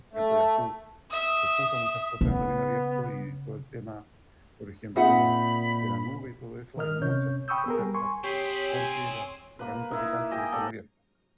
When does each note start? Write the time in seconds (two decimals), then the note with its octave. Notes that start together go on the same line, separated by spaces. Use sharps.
0.13 A3
1.11 E5 D#6
2.21 C#3 B3
4.96 A#2 C4 D#4 F4 G#4 E5 F#5 B5
6.77 D#3 A#4 D#5 F6
7.02 C3 C#4 C#5 G6
7.48 G5 B5 C#6 D#6 E6 G6
7.66 B3 G#4 A#4
7.79 G3
7.94 G#5 C6 C#6
8.24 C4 G4 G#4 C#5 C6 B6 C7
8.69 G#5
9.59 A#3 B4
9.91 D#4 E4
10.31 G#4 D#5 G5
10.52 A#3 G4 A4 D5